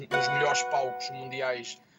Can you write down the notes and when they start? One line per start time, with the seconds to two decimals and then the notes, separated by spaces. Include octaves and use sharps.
0.11 F#4 B4 F#5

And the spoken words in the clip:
nos melhores palcos mundiais